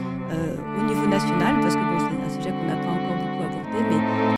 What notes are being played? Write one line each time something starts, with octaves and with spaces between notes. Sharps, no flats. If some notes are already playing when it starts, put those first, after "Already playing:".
Already playing: C3 F#3 C4
D3 A3 D4
D3 G3 C4 F#4
A2 A3 C4 D#4 A4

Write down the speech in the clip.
au niveau national, parce que bon, c'est un sujet qu'on n'a pas encore beaucoup abordé, mais